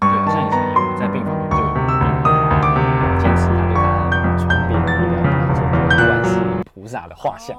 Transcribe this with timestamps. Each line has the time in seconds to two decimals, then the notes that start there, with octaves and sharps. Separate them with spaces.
0.02 G2 C#6
0.26 D#3 A5
0.51 B3 A#5
0.76 F#3 C6
1.01 G2
1.26 D#3
1.51 D2 C#6
1.75 C3
1.88 E6
2.01 D2
2.25 D#3 D#6
2.51 D2
2.63 D6
2.76 C3
3.00 F1
3.25 F2
3.50 F3
3.75 D3 C#6
4.00 F1
4.12 G6
4.24 F2
4.50 E1 G6
4.74 E2
4.87 A6
4.99 F3
5.24 C#3
5.49 E1
5.73 E2
5.90 G6
5.98 A#2 F#6
6.24 F#3